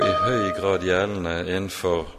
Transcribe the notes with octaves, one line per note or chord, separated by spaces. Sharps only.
D#5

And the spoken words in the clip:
i høy grad gjeldende innenfor